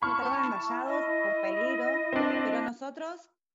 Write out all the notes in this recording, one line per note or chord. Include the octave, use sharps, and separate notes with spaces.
E4 A5 B5 C#6 F6
D#5
C4 D4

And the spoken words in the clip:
¿no Estaban vallados con peligro, pero nosotros,